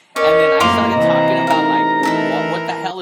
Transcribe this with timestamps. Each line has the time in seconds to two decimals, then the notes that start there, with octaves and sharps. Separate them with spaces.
0.16 C#4 A#4 D5 D#5
0.60 F#2 A2 F3 A#3 F5 C6 D6
0.92 C3 E3 A#3 D#5 A#5
1.47 A1 D#4 A#4 F5
2.03 E3 A4 A#4 E5 A5